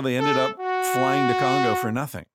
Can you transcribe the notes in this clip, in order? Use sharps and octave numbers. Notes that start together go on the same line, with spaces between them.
A4
F#4